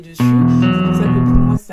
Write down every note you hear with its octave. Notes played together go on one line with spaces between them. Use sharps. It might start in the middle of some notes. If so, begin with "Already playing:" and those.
B2
E2
F#3
E2
B2
E2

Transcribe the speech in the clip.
dessus. C'est pour ça que pour moi, c'est